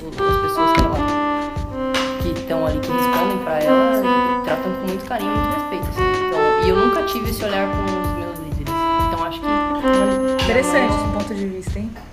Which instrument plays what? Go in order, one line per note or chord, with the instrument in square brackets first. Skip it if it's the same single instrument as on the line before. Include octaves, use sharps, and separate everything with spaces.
[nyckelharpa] G4
E4
D4
C4
C4
B3
C4
B3
C4
D4
F#4
A4
G4
D4
E4
D4
C4
C4
D4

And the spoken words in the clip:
as pessoas que ela que estão ali que respondem pra ela, tratam com muito carinho, muito respeito, assim. Então, e eu nunca tive esse olhar com os meus líderes. Então acho que olha, interessante é esse um- ponto de vista, hein?